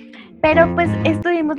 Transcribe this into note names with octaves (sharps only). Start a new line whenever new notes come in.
F2
G#2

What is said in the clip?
Pero pues estuvimos